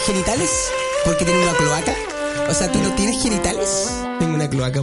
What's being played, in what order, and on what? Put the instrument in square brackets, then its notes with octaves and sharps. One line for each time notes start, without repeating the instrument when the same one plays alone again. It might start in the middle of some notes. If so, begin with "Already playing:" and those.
Already playing: [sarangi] C5
C5
C5
D5
C5
B4
A4
D4
C4
F3
G3
B3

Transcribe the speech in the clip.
genitales porque tienen una cloaca? O sea, ¿tú no tienes genitales? Tengo una cloaca